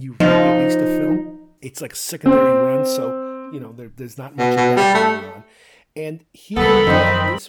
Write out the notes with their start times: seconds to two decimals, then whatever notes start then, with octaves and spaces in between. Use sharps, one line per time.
0.20 F3 D#4
2.26 C4
4.38 B2
4.57 B2
4.77 G3
4.95 A3
6.56 C#2 F#3 G3 B3 A4 A#4 B5
6.87 F#2 D#3 F3 C4 D#4